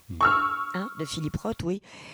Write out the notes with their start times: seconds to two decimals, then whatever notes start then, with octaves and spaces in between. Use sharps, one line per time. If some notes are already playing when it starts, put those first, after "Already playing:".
0.21 C#6 E6 F6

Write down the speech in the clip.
Hmm. Hein, de Philippe Roth, oui.